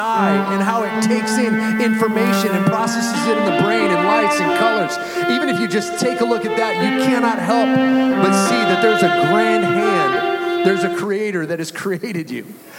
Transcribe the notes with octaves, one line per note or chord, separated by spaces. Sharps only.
G3
G3
A3
A3
G3
G3
A#3
D4
F4
D4
F4
F4
F4
A4
C4
A#3
C4
G3
F4
G4
F4
F4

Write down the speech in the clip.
eye and how it takes in information and processes it in the brain and lights and colors, even if you just take a look at that, you cannot help but see that there's a grand hand, there's a creator that has created you